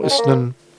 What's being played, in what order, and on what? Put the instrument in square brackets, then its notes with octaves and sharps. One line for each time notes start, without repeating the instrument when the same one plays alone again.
[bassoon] D#3
C#4
A#3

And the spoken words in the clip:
ist ein